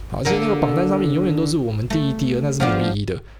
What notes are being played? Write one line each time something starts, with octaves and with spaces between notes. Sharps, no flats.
D3 A#3
A3
F3 B3 D4